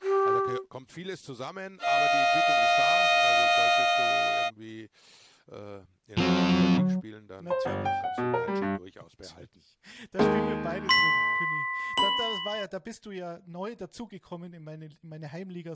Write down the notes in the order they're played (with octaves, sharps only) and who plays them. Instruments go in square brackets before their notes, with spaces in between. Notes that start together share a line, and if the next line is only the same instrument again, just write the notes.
[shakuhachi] G4
[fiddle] D#5 F5
[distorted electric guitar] F3 C4 [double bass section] F#3
[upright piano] C5
G1
G5
F#5
B2
A#4
G3
G2
[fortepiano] D#2 G#3
[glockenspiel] C6 B6
[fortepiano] B5 [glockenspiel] F#7